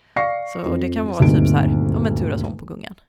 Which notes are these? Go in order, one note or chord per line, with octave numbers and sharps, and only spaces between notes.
D5 F5 C#6 A#6 C7 C#7
F2
D#1 D2 G2 C4 D#4 D7